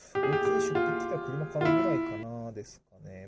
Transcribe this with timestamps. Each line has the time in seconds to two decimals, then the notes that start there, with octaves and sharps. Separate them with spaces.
0.15 G4
0.23 G#4
0.33 G4
0.45 G4
0.75 F4
1.61 F4
1.65 E4